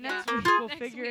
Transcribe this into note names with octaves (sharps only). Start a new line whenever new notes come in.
F#4
A#3
F4 G#4